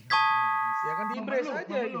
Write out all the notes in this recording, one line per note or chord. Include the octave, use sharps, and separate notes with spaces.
A5 C#6 D#6 G#6 B6